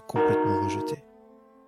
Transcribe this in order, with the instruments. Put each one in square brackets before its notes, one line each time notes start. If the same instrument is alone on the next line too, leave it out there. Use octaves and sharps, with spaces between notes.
[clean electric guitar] D#4 F#4 A#4 F#5 A#5